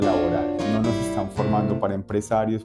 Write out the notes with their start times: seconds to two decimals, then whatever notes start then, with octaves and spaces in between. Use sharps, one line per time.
0.02 D4 F4 F#4 C#5
0.59 A#3 C#4 D#4 F4 A#4 C#5
0.84 G3 E4
1.36 A2 C3 A3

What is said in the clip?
laboral. No nos están formando para empresarios,